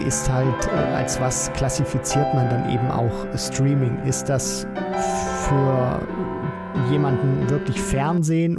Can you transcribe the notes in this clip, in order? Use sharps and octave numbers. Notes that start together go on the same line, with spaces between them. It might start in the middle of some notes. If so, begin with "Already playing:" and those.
Already playing: D2 C3 C5
D2
E3 B4
C5
D5
E5
C3 D5 F#5
D2
D2
E3
C3 E5 G5
C2
C2
G3
C3
C2
C2
G3
F#3 D5 F#5
E5 G5
F#2
A4 C5
F#2 B4 D5
A3
F#3
F#2
F#2 F#4
A3
G3
G3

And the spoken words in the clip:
ist halt, äh, als was klassifiziert man dann eben auch Streaming? Ist das für jemanden wirklich Fernsehen